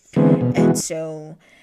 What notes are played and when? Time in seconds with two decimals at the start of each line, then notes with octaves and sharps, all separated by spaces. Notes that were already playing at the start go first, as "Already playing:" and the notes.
0.16 D3 E3 G#3 B3 C4
0.41 B2
0.57 E3 G#3 B3 F#4